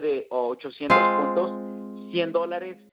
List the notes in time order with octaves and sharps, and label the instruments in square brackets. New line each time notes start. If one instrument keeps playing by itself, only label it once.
[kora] G#3 C4 F4 F5